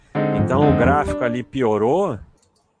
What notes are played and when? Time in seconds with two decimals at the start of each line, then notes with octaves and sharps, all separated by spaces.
0.15 D3 G#3 C4 D#4
0.38 F2 G#2
0.54 G2
0.61 D3 G#3 C4 D#4
0.69 F2
0.84 F2 G3
1.08 D4